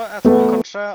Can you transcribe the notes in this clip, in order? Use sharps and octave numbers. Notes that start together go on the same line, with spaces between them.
A3 B3